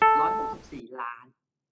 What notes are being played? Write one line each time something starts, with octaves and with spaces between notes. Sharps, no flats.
A4